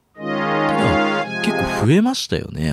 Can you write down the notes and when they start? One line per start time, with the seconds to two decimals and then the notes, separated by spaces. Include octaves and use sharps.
0.17 D#3 G#3 C#4 F4 D#5
0.69 F5
1.21 C3 F3 G#3 G#5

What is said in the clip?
ただ、結構増えましたよね。